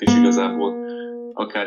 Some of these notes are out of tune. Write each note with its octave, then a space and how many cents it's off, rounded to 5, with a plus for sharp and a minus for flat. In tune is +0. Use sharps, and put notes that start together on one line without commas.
A#3 +45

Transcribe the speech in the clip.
is igazából akár